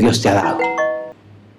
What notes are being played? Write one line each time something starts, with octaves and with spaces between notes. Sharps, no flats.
E4
B4 F#5 A#5
D#5 C#6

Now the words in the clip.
Dios te ha dado?